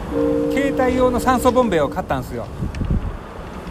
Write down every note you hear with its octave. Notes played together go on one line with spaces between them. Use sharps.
D4 A#4 C5